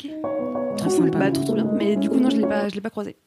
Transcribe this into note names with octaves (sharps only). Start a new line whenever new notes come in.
D#4
C#5
B3
C#5
G#3
F#4
E3
C#3
E4
A3
G#3
E4
C#4
A3
C#4
C#5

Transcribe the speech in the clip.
Trop Ah, cool. sympa. Bah trop trop bien. Mais du coup non, je l'ai pas, je l'ai pas croisé.